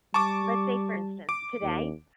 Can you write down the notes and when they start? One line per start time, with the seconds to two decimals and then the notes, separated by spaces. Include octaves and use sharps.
0.14 G3 A5 C#6 D6
1.29 D6 D7
1.63 D#2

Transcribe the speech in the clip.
let's say, for instance, today